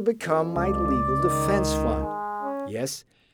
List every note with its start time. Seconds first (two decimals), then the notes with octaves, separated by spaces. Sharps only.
0.22 F2
0.56 C#2 D5
1.18 D#3
2.01 G#3
2.43 C#4